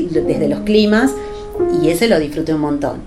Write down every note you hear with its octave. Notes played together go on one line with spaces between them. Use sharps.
F4
C4
G#3
G#3
G#4
G#4
F4